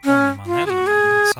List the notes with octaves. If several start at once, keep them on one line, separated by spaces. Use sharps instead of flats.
C#4
F4
G#4
F#4
G#4